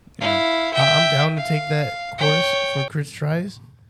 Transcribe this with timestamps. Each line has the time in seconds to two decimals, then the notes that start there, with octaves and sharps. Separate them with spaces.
0.21 E4 F5
0.73 E5 G5
1.37 F5
2.18 C#5 G5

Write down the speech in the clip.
you know, I- I'm down to take that course for Chris tries.